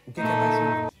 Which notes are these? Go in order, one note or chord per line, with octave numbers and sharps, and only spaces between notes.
A#2 A3 D#4